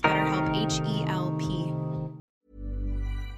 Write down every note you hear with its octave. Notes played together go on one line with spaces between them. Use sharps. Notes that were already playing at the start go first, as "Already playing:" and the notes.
C3 D#3 A3 D#4 A#4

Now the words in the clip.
BetterHelp H E L P.